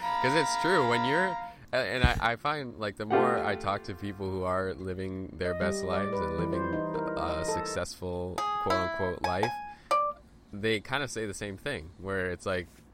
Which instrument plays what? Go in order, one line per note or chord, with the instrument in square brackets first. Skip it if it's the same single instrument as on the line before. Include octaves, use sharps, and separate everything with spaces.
[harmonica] F5 A#5 B5
[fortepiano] A3 F4 G4 F#5
[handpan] D#5
G3
D5
B4
E3
C5
D#4
A#4
D#5
A4
[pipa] G#4
E4
G#5
G#5
D5